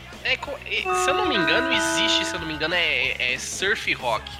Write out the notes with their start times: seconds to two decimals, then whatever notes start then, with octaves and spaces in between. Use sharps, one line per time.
0.85 F#4 D#6 E7
1.34 E4 F#6 G6 A#6
1.73 A5 F#6 G7